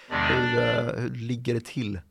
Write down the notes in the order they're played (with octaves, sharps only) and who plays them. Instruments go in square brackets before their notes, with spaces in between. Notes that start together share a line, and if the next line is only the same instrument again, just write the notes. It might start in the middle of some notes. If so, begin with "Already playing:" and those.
[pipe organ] E2 C3 D#3 G#3 D4 D5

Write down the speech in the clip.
Hur, eh, hur ligger det till?